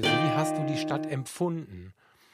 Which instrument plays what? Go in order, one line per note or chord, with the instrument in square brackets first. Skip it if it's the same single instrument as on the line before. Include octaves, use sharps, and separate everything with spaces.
[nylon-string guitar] D#3 D#4 F4 [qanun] D5 G5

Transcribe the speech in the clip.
Also wie hast du die Stadt empfunden?